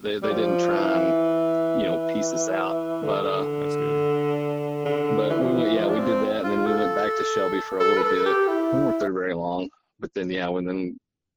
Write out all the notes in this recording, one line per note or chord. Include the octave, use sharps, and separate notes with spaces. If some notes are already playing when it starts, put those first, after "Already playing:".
G3
F3
E3
D3
D3
D3
E3
F3
E3
F3
D4
C4
F4
A4
A4
B4
A4
G4
E4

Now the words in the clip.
They they didn't try and you know piece us out, but uh, that's good. but we went, yeah, we did that, and then we went back to Shelby for a little bit. We weren't there very long, but then yeah, we then